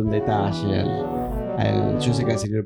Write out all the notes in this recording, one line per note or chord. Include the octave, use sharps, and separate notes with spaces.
C#3 E4
E2 F#4
C#4
E3 D4
E2 B4
C#3
E2 F#4
F#3 D4
B2 B3
B2 A3
F#3 G3
F#3 G3
B2 A3
D3 B3
F#2 C#4
G3 G4